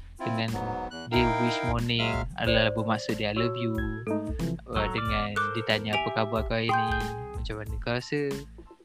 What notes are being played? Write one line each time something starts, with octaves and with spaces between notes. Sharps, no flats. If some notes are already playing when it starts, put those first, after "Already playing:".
C4 E4 F4
G#2 F#3 B3
E2 F#6
D#4 E4 A#4 F5 G5
F#3 G#3 E5 F5 F6
C5 D5
F#4 C#5 E6
G#6
G#2 A3 D#4 A4
C3 E3 F3
F#3 A4 A#5
D5 D6 F6
A4 A#4 C5 D6 F#6
G4 E5 G#5 D7 F7
G#4 G5 G#5 C6 G6
G6